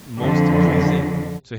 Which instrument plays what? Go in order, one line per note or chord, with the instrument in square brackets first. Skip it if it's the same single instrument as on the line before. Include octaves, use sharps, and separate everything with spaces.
[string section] F2 D3